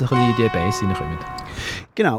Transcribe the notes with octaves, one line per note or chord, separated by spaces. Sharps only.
F#4 F#5 C6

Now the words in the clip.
ein bisschen in die Base hineinkommen. Genau,